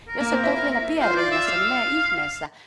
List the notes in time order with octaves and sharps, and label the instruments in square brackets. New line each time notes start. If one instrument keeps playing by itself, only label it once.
[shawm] A#4
[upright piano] A#3
C4
E4
[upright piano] F4 [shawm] C5
[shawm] D5
E5
F5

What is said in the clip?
Jos et ole vielä pienryhmässä, niin mene ihmeessä